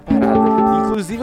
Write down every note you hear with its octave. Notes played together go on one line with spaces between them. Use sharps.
A3 C#4
G4
A3 A4
A4
A3 G4